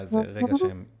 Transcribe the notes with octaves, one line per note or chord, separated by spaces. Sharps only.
A3
B3
C#4
F#4